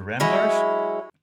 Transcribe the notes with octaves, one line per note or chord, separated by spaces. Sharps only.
F#3 G#3 C#4 E4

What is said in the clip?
Ramblers.